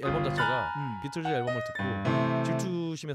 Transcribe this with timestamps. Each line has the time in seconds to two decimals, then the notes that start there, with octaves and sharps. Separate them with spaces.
0.03 G1 F4 D#6
0.37 G#5 A#5 B5 F6 F#6 A6
1.25 F#5
1.47 D#5
1.75 G2 A6
2.05 C3 E3 A3 C4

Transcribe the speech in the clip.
앨범 자체가 음. 비틀즈 앨범을 듣고 음. 질투심에